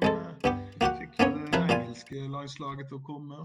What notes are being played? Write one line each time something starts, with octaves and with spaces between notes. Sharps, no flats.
C2 G#3 A4
G2 B3 G4
A#3 F#4 G4 F#5
A#3 B3 C#4 C#5
C3 F3 E4 A#4 B4
A#2 G3 F4 G#5